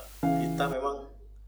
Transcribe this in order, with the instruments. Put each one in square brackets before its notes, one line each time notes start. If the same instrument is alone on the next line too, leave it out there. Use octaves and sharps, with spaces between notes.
[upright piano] C#3 E3 F5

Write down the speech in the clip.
kita memang